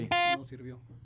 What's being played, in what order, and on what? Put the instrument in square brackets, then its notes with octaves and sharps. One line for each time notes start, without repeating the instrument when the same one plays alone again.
[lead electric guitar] F4